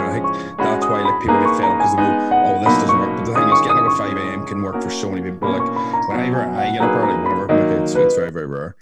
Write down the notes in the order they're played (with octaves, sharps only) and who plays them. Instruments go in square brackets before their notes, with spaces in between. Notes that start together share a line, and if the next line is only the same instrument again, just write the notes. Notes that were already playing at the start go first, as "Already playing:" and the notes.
Already playing: [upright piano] F3 G#3 C#4 [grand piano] C#6
[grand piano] C#6
[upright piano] G#3 C#4 F#4 [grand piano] B5
[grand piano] D#6
B5
[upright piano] A#3 D#4 G#4 B4 [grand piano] A#5
[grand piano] C#6
A#5
G#5
[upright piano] G#3 B3 D#4 [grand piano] G#5
[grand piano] F#5
[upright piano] B2 F#3 A#3 D#4 F#4 [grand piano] B5
[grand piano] C#6
[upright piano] D#3 G#3 C#4 F4 G#4 [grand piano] D#6
[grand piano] C#6
D#6
C#6
[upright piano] G#3 C#4 G#4
A#3 C#4 F#4 A#4
[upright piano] B2 A#3 C#4 [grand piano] B5
[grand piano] C#6
B5
A#5
[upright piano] B2 F#3 B3 F#4
[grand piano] G#5
F#5
[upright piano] F#3 A#3 D#4 G#4 B4 [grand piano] A#5
[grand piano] A#5
B5
[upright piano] D#3 F#3 A#3 D#4 [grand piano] D#5
[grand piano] B4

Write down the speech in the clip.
And I think that's why like people get fed up because they go, "Oh, this doesn't work." But the thing is, getting up at five a.m. can work for so many people. Like whenever I get up early, whenever Mickey, it's it's very very rare.